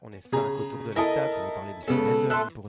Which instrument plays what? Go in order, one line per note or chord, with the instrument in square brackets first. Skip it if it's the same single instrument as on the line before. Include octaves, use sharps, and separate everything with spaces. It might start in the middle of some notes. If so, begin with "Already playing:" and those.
[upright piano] C#3 G#4 A#5
[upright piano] E4 A4 [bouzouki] A#4 D#5
[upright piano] C#3 G#3 B3 [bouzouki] A4
[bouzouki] A3 A4 [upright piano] C6 F#6